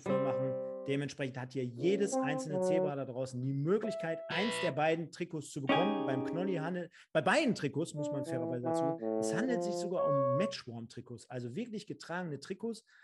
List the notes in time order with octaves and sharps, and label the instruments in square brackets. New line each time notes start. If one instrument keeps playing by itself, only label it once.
[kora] G3 C4
[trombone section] C#2
C4
F#3
[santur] E5
[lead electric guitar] F#3 B4
[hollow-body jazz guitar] C#4 D#4 G4 G#4
[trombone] D4
E3
E3
A2
F3
C#5